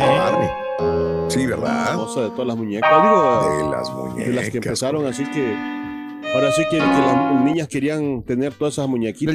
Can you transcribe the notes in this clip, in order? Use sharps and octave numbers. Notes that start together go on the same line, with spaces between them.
C5 C#5 G#5
E2
A#3
D#5 G5 A#5 C#6 D#6
B3 D4
D#5
F#3 C#4 F4 B4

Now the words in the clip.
La Barbie. Sí, La ¿verdad? famosa de todas las muñecas. Digo, De las muñecas. de las que empezaron así que. Ahora sí que, que las niñas querían tener todas esas muñequitas.